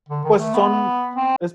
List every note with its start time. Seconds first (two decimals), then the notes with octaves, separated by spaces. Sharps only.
0.09 D3
0.24 D#3
0.39 A3
0.54 B3
1.15 C4